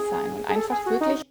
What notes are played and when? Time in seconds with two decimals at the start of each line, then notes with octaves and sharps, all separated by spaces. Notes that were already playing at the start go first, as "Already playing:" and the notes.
Already playing: G#4
0.49 G#4
0.56 A4
0.71 G#4
0.86 F#4
1.01 D#4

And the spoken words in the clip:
sein und einfach wirklich